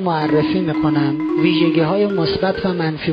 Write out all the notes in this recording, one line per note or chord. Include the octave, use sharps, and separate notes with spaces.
D#4
D4
D#4
D#4
F4
D#4
F4
G4
A4
A#4